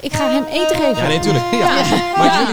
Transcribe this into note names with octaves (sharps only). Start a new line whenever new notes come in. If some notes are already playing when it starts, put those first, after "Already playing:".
D#4
D#4
F4
D#4
D#4
F4
F4
G4
G4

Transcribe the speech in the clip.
Ik ga hem eten geven. Ja, nee, tuurlijk. Ja. Maar Ja.